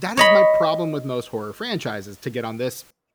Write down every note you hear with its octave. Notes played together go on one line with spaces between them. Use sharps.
C#5 D#5 B5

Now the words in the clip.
That is my problem with most horror franchises. To get on this